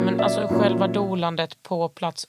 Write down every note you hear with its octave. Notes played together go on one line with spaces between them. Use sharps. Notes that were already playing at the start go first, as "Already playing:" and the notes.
Already playing: A#2 F#3 A#3 C#4
D5 E5
A#2 F#3 A#3 C#4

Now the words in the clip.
men alltså själva dolandet på plats